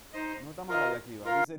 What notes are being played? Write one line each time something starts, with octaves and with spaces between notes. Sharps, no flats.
D#4 C5 D#5
F4 A#4 D#5
F4 A#4 F5